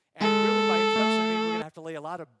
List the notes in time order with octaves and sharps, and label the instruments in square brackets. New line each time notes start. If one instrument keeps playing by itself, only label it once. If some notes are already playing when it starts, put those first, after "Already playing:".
[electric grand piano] G#3 [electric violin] A4
[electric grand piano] A3